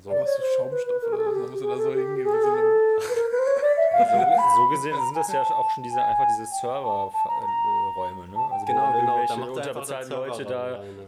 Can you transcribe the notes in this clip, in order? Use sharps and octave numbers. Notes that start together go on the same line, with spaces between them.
D5
C#5
C5
B4
B4
A#4
G#4
A4
G#4
G4
G#4
A4
G4
G#4
A4
G#4
A4
B4
A#4
B4
C5
C#5
D5
E5
F5
F5
F#5
F5
B5
B5
A#5
G#5
A5
G#5
G5
A5
A5
A#5
A#5
A5
G5
G#5